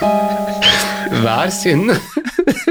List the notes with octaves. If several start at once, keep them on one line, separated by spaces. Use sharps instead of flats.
G3 G#3 D#5 E5 G#5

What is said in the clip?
hver sin